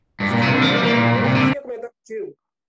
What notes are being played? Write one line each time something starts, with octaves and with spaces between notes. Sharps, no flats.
G2
A#2
C3
D3
F3
G3
A#3
A#2
A#2
G2
C3
D3